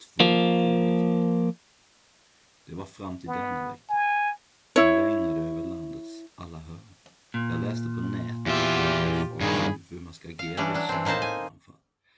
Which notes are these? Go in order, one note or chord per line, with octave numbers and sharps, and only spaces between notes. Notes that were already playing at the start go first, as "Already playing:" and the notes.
F3 A#3
B3
G#5
E4 C#5
A#2
E2 F4 G4 E5
G2 D#3 G#4 B5
F5
E3 G3 C#4 D4
F#3 D4
E3 C4
A2 A#3 D#4 C5 A5
G#5